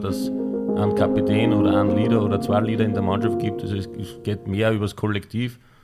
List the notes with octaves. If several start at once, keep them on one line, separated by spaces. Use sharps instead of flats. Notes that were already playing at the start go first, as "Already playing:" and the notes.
Already playing: G#3
C4
G#3
A#4
A#4
G#3
G#4
C4
G#4
G#3
D#4
C4
C5
A#3
A#3
A#3
A#3
A#3
A#3
A#3
A#3
A#3
F4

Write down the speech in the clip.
dass ein Kapitän oder ein Leader oder zwei Leader in der Mannschaft gibt. Also es, es geht mehr über das Kollektiv.